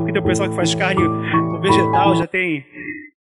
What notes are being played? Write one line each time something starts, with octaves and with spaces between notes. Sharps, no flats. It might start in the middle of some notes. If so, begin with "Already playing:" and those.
Already playing: A2 E3
A2
E3
A2 D6
E3 C#6
A2 B5
G#5
E3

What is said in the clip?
Porque tem o pessoal que faz carne com vegetal, já tem